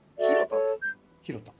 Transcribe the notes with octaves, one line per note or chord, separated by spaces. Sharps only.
F#4 A4 D5 E5
A4 C#5
G6